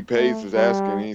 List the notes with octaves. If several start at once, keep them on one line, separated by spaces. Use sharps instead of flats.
A3
G3